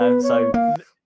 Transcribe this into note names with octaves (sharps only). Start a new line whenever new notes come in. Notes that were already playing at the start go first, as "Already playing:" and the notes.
Already playing: B3 B4
C#5
A#3 F5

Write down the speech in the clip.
Um, so